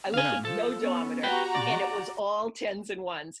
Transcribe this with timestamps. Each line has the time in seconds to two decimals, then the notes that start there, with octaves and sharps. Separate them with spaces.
0.14 F5 G#5
0.45 F3 A4
0.79 B3 C#4
1.23 F#4 G4 B4 G5 A#5
1.55 D5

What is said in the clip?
I looked yeah, at mm-hmm. the odometer mm-hmm. and it was all tens and ones.